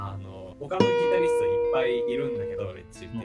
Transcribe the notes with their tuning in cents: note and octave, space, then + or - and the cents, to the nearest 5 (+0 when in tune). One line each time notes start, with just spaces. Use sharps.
A#4 +40